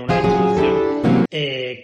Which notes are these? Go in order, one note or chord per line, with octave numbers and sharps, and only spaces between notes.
F3 F4 G#4
A#2 F#3 C#4 G#4
D4 E4 G4 A4
C3 E3 F#3 A#3 C4 C#4